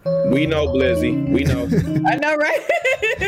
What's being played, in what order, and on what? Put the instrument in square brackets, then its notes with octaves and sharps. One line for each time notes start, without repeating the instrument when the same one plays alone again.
[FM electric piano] E3 C#5
C#3
E2
E2 C#5
C#5
E3
D#4
C#3
C#4
E2 C#4
E2
E3
C#3 D#4